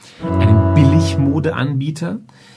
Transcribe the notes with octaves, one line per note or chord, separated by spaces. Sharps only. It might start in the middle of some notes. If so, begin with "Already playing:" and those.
F#2 E3